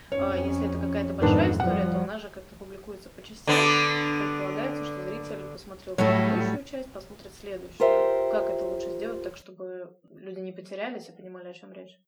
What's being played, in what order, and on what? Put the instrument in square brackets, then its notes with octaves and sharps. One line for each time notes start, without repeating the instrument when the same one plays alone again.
[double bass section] F2 C#4 [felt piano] C#5
[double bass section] F2 G#2 E3 [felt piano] D#3 B3 D4
[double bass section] F3 G3 [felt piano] F#5
[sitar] D3 B3 D4
[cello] A2 [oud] F#3 G3 A3 [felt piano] C#5
[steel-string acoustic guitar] F4 G4 A#4 C5 E5